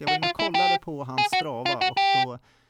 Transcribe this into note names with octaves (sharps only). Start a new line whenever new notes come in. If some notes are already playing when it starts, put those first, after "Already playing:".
F#4
F4
E4
G4
G#4
F#4
F4
F#4
G4